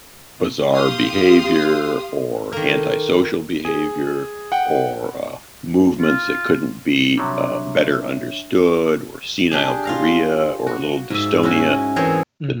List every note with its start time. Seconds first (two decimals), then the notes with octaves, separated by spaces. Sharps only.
0.73 G4 F5 C6 D#6
2.52 D#3 A#3 A4
3.65 G#4
4.52 F#5 G5
6.00 F4
7.18 C3 F#3 G3 D4 C#5 E5
9.51 D4 G4 G#4
9.85 F4 F5 A#5
10.67 F#4
11.10 G#2 E5
11.43 C#4 E4 F#4 G#5
11.96 E3 C4 G#4 A#4 C5 C#5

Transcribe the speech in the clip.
bizarre behavior or antisocial behavior or uh, movements that couldn't be uh, better understood or senile chorea or a little dystonia the mm-hmm.